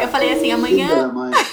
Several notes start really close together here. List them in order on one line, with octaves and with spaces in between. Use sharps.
C#5 E4 D#4 A#4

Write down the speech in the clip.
É. eu falei assim, amanhã.